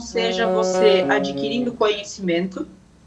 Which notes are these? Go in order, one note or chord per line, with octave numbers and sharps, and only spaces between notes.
F#3
F#3
F#3
C#3
C#3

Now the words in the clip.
seja você adquirindo conhecimento